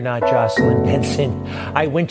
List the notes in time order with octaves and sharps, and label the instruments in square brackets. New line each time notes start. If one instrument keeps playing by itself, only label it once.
[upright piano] B4 C#5 E5 A5
F#1 A3 B3 F#4 A#6